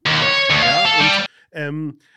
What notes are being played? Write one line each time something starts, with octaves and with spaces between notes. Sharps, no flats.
D#2
C#5
D2
F5
A4
G3